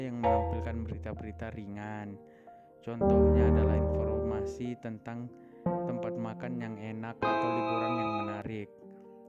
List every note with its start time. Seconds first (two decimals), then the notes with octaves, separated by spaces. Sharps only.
0.23 E2 B4 C#5 F5 A5 A#5
3.01 D#2 G3
5.66 F3
7.22 E4 C5 G#5 D#6